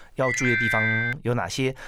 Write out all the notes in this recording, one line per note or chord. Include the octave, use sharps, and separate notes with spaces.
B6
C7
A6
D7
G6